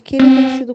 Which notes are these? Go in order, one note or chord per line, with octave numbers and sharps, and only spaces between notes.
C4